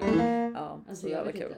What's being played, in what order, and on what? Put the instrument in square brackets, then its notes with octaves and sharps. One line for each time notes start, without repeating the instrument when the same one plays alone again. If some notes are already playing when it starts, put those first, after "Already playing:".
[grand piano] G3
A3
E3
A#3